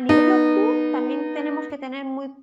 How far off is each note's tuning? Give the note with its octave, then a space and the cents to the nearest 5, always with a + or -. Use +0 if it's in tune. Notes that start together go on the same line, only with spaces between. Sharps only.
B3 -20 D#4 -25